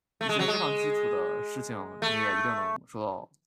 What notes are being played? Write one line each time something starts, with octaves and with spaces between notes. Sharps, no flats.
A3
G#3
F#3
G#3
A3